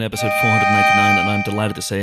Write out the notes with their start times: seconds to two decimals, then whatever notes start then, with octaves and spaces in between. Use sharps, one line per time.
0.17 D#5 G5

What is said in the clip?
episode 499, and I'm delighted to say